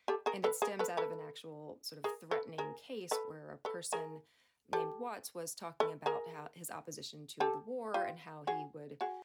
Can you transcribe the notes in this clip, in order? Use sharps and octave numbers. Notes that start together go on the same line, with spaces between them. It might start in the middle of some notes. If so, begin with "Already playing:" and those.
G4 A4
G#4 A#4
A4 B4
G#4 A#4
A4 B4
A4 B4
G#4 A#4
A4 B4
G#4 A#4
A4 B4
A4 B4
G#4 A#4
G4 A4
A4 B4
G#4 A#4
G4 A4
F4 G4
F#4 G#4
F#4 G#4